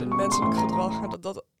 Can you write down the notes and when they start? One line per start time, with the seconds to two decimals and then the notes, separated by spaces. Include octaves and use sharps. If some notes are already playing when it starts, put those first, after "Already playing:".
Already playing: B2
0.12 C#6
0.22 C#6
0.32 C6
0.42 A2 E3 C6
0.58 A#5
0.73 A#5